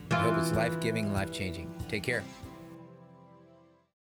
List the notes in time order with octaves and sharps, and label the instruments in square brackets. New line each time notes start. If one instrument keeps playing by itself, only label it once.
[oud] E3 F4